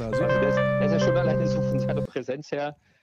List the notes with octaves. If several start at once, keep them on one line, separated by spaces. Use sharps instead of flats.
C3 C5
D5
C5
G3
C3 D5
G3
C3 C5
G3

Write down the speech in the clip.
Ja, also der ist, der ist ja schon alleine so von seiner Präsenz her,